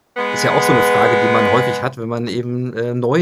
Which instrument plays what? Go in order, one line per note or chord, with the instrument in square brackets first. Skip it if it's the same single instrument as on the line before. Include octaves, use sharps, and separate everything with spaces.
[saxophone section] G#3 B3